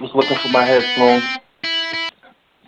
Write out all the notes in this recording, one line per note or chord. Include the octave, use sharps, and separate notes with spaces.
D4
E4
A3
B3
B3
C4
E4
E4